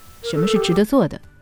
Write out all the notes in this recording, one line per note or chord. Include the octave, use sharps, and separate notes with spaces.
A#4
A4
A4
G4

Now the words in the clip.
什么是值得做的？